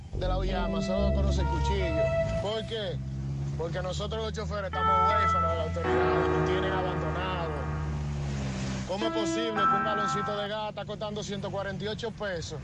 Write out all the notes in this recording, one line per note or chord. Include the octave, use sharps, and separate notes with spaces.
F#1
G3 E5
C#2
A#4
E5
A4
E5
A1 E2 D#3 F#4
E4
D#2 G5 E6 G6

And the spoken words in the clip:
de la Uyama solo conoce el cuchillo. ¿Por qué? Porque nosotros los choferes estamos huérfanos de las autoridades, nos tienen abandonados. ¿Cómo es posible que un galoncito de gas está costando 148 pesos?